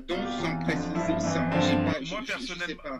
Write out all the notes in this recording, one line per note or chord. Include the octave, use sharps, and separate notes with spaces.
C2 B2 F4
G4
E2 C3 E3 F4
F2 D3 F3
G2 F3 E4
F2 E3
G2 D3 F3 C4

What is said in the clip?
don sans préciser. Sans, j'ai Moi, pas, moi, je- je sais personnellement, pas.